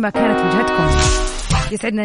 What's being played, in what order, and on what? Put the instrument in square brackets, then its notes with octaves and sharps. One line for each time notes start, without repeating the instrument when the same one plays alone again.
[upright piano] C4 A#4 D#5 [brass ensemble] D#4 F#4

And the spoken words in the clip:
ما كانت وجهتكم. يسعدنا